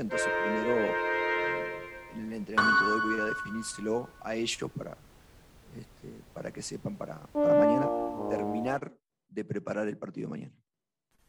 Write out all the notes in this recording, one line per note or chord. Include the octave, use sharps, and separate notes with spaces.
D#4 F4 A4 A#4 C5
C#6 F#6
D4
A#2
G#2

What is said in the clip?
Entonces, primero eh, en el entrenamiento de hoy voy a definírselo a ellos para, este, para que sepan para, para mañana terminar de preparar el partido mañana.